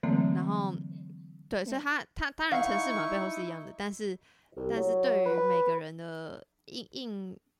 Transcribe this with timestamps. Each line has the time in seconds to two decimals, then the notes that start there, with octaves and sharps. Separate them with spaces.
0.03 D3 E3 F#3 A3 A#3 C4
2.52 D#4 E4 F5 F#5 C#6
4.56 C2
4.77 F#3
5.26 B4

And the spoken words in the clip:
然后，对，所以他他当然城市码背后是一样的，但是但是对于每个人的应应